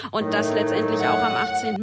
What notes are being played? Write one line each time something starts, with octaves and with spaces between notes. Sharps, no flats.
A2 D#3 F#3 A3
F#5